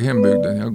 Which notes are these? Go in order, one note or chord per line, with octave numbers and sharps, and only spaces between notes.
B4
B3
D5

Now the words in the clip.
hembygden. Jag